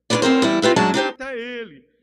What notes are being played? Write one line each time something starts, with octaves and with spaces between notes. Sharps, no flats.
C#4 D4 F4 G#4 B4 D5
F#2 C4 A#4 C5
E2 G3 E4
F4 G4 B4 E5
F#2 F#3 G#3 D4 F#4 A5
D4 D#4 G4 C5